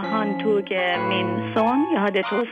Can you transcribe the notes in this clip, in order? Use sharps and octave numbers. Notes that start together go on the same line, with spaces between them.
F3 C#4 B6
G4 C#5
A2 B4 F5 B5 C#6 C#7
G#5 A5 C#6
F5 A#5 C6 D6 D#6 F#6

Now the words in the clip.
han tog min son, jag hade två